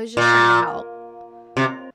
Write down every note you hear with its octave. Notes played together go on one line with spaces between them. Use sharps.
A#2
C3